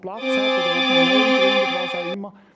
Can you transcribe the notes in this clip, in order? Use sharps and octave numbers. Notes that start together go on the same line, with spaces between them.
C4 G#5 D6 D#6 A6